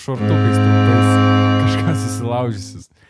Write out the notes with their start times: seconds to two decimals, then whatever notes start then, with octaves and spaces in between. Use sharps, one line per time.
0.17 G#2 C4